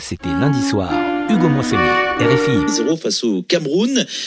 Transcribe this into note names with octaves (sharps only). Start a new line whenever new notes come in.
C#4
D4 F4
B3 D#4
F#4 D5
D4 A#4
D4